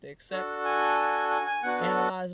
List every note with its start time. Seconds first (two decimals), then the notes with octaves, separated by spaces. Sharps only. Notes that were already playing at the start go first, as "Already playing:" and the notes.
0.31 D4 F#4 A4
0.65 G#5
1.30 G#5
1.47 G#5
1.63 B3 D4 F#4 F#5
1.80 A4